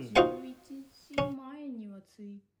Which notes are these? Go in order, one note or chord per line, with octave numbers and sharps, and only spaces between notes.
D#4 F4 F#4 C5 F#5 G5
C#4